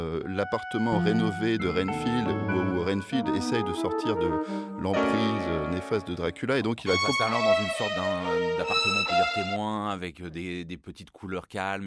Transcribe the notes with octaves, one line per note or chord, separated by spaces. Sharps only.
F#5
F3
D2 E6 C7
B2 D#3 A4 F#5
G#2 F#3 C#5
B5 F#6 D7
A#3
D#4
B3
G#4
E4
A4
D#4
A#4
D#4
G3
A3 C#4 F#4 A#4 D5 D#5
C#6
E5
D#5
A#4
E6
F5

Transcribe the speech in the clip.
l'appartement rénové de Renfield où, où, Renfield essaye de sortir de l'emprise néfaste de Dracula. Et donc il a. S'installant dans une sorte d'appartement, on peut dire témoin, avec des, des, petites couleurs calmes